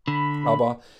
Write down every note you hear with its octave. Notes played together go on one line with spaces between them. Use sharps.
D3 B5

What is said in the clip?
Aber